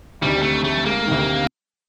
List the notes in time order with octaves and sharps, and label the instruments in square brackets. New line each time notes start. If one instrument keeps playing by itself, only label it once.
[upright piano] D2 C3 D#3 [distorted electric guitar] G3
[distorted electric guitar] A3
A3
A#3
[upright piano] D2 C3 D#3